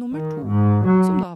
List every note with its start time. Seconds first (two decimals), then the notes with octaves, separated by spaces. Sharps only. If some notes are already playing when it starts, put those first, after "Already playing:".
0.11 D#3
0.43 G#2
0.85 F#3